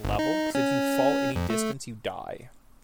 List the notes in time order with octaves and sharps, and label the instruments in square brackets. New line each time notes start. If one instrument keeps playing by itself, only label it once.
[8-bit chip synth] G1
D#4
C#4
F2
A3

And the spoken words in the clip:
level. Because if you fall any distance, you die,